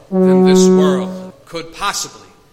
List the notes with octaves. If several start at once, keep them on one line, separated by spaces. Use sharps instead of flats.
F#3